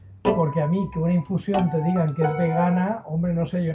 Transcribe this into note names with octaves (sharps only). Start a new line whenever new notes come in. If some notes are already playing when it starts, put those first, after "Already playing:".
G#2 G3 A3 B5
F#4 F#5 G5 A5
E6
A#4 B4 F#5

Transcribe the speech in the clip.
Porque a mí que una infusión te digan que es vegana, hombre, no sé, yo